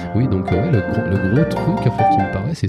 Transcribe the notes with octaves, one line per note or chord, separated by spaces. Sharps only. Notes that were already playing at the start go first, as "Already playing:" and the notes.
Already playing: F2 C5 F5
C3 G3
F5
D3 A#4 D5
C5 F5
F3 A#3
C5
C2 C5
A#4 D5
A#2 F3 C4 G4
F5 A#5
G2 F5 A#5
D5 G5
D3 F3 D4
C5 F5